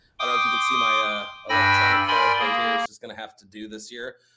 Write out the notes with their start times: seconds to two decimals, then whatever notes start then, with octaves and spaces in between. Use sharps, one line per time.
0.19 G5 C6 D6 D#6
1.49 G2 G5 G#5 B5 E6 A#6
2.08 A#4 D5 G5 G#5 B5 C6
2.39 A#3 G#4